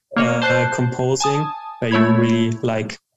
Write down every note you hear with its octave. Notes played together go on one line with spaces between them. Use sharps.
A#3 C#5
C5 A5 F#6 G6 C7
G#5 A5 D#6
A3 E4 C#5 B5 G#6